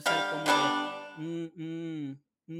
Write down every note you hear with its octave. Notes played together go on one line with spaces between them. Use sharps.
D3 G3 F5
D3 G3 B3 D4